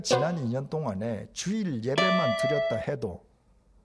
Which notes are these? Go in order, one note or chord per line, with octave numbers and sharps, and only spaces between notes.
B3 F#4 C5
D5 E5